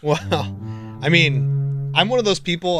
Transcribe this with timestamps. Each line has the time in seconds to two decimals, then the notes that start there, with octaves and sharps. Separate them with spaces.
0.19 G2
0.59 A2
0.99 C#3